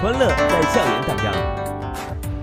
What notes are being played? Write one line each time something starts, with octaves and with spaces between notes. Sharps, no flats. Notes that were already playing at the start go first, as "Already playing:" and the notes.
Already playing: A3 F#4 E5 F#5
C3
C4
A3 D4
E4
A3 E4
F#4
A3 G4
G4
A3
G4
G3 F#4
G3
C3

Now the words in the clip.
欢乐在校园荡漾，